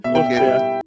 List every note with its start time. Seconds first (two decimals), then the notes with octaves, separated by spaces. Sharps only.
0.04 B2 E5
0.15 G5
0.26 E5
0.37 G3 E4 G5
0.48 E5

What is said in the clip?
Porque Hostia.